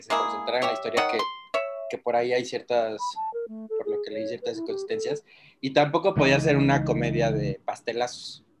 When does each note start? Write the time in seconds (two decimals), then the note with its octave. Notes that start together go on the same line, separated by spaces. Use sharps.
0.10 G#3 A#3 E4 G#4
0.62 G4 C#5 E5
0.97 D#3 C#5 D#5 F#5
1.19 C6
1.54 C#5 E5
2.99 B5
3.16 A5
3.34 A#4
3.48 A3
3.70 A4
3.85 G#4
4.12 C#5
4.42 B4
4.54 E4
4.68 G4
4.89 A4
6.17 C#2 E3 D#4 D#5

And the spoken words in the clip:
se concentrara en la historia que, que por ahí hay ciertas, por lo que leí ciertas inconsistencias, y tampoco podía ser una comedia de pastelazos,